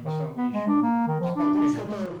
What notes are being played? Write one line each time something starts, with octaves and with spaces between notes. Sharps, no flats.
D#3
B3
G#3
D4
A#3
D#3
F3
D4
D4
A#2
G#3